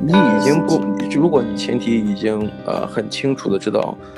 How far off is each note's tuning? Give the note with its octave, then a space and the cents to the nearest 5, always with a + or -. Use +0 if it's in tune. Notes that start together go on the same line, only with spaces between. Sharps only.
G#3 -45 D4 +0 B4 +0